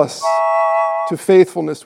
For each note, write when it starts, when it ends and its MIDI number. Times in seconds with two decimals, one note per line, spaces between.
0.23 1.08 76
0.23 1.08 80
0.23 1.08 82
0.23 1.08 85